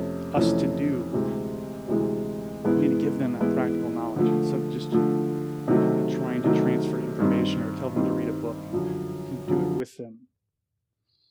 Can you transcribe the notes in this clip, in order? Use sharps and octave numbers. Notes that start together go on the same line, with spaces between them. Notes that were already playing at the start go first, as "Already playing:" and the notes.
Already playing: F2 C3 A3 C#4
F2 C3 E3 A3 C#4
D2 C3 E3 G#3
D2 C3 E3 G#3
G#2 E3 G#3 B3 E4
G#2 E3 G#3 B3 E4
D3 F3 A3
D3 F3 A3
C3 D#3 F#3 A3
C3 D#3 F#3 A3
G2 D#3 G3 C4
G2 D#3 G3 C4
F#2 D3 F3
F#2 D3 F3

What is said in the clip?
us to do, we need to give them that practical knowledge instead of just you know, trying to transfer information or tell them to read a book. And do it with them.